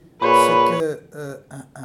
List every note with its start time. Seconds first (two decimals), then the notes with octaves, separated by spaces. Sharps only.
0.22 A#2 G#4 B4 C#5 B5